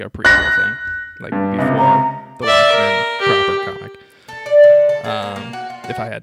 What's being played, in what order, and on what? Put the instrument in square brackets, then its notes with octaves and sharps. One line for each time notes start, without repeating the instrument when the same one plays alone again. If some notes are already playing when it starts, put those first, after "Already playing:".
[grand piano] F#6 A#6
[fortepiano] G2
C#2 C3
[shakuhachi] A#5
[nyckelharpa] D5 E5
A#4
G4
[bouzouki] A4
D5
D3
A4
G#4
A#3
A#3
F#4
F4
F#4